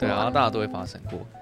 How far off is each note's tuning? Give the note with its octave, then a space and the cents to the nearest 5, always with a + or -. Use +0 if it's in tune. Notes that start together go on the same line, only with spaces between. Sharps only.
C4 -35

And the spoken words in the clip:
对啊，大家都会发生过。